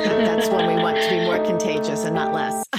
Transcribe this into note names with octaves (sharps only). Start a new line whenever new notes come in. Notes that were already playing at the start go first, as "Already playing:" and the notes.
Already playing: A3 D#4
A3
G4
A3
D#4
A3
G4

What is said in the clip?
That, that's when we want to be more contagious and not less.